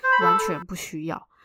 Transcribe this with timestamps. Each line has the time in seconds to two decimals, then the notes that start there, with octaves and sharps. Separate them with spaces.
0.04 C5
0.12 B5
0.21 A4